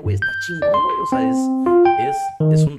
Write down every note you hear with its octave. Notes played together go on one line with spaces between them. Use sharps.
G2
G6
D5
C6
C4
F4
G5
D#3